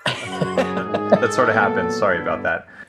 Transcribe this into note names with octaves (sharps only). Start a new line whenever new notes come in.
F#2 C#3 F#3 F#4
G#4
G#2 D#3 G#3 G#4
A4
A#2 F#3 B3 A4
G2 D3 G3 B3 E4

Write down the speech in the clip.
that, that, sort of happens. Sorry about that.